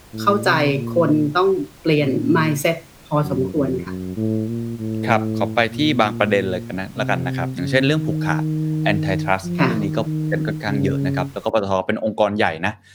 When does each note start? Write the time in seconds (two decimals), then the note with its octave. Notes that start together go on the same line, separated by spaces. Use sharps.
0.13 A2
0.45 C3
0.75 A#2
1.99 A#2
3.23 F#2
3.55 F2
3.86 F#2
4.17 A2
4.48 A#2
4.79 A2
5.72 A#2
6.96 C3
7.58 C#3
7.88 D#3
9.44 F3
9.75 D#3
10.06 D#3
10.68 C#3